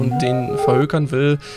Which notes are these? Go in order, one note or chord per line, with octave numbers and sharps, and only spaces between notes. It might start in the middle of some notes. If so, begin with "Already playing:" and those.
B3 F#5
D#5
G#4
A4 G5